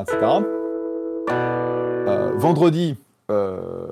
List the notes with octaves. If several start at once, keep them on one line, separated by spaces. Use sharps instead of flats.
E4 A4 B4
B2 D5